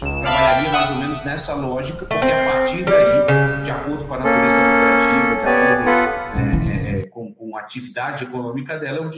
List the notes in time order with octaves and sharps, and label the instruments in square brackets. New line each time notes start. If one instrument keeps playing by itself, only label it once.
[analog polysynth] C#2 E7
E5 F5 A5 B5 D6 F6
G5
E5 F#5 D#6 E6
[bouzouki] A3
C4
G3
C#3
[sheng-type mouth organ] A#3 C#4 A4
B3 G4 C#5 D5 G#5
B3 F4 A4 B4 F#5
[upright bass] B2 C#4
E3 E4
G2 C#3